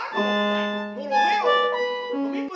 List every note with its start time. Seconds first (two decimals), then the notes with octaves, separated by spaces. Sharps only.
0.13 G#3 A5
1.12 G#5 A5
1.43 B4 D5
1.74 B4 B5
2.12 C#4